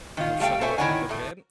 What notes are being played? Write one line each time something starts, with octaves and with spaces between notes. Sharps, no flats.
D#3 F4
G3 A3 F5 G5
A4 C5 C#5 E5 G#5
D#3 E4 C#5 D5 F#5 G#5
A2 A3